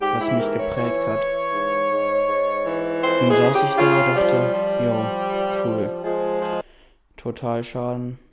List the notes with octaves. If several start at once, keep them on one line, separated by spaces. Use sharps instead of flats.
G#2 G4
E4
E3 A#4
C#5
E3 C#5
E3
G#2
G#2
G#2
E3
F2 C5
G#4
C#3
G4
C#3 F4
F3 G3
F3
F3
F3
F3
F3 G#3
F3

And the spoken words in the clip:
was mich geprägt hat. Nun saß ich da, dachte, yo, cool. Totalschaden